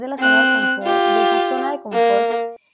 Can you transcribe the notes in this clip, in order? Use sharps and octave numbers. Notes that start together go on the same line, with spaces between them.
C4 F#6
F4 G4
A#3